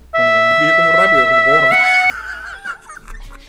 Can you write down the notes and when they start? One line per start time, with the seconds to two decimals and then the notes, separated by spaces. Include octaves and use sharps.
0.15 E5
1.72 F#5